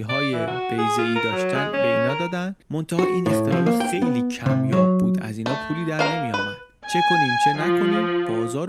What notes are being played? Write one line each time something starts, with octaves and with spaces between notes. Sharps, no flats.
D5
E3
F#4
G#4
F4
A#4
F#3
G#3
C#4
A#4
F#4
A2
F3
A#3
G5
B3
C3
F#3
A3
A#3 F5 A#5
B4
G#5
F3